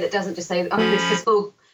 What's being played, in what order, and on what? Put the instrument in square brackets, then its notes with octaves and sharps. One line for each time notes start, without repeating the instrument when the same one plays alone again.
[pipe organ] F3 C#4 B5 [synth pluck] A3 F#4 A4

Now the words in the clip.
that doesn't just say, oh, this is all